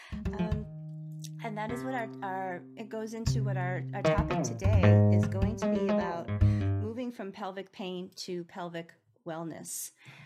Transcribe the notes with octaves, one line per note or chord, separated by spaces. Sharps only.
G#3
G3
F3
D#3
C3
C3
D#3
D#3
F3
A#2
G2
F2
G#2
G#2
G3
G#3
G3
G#3
G3
A#2
G#2
G#2
G2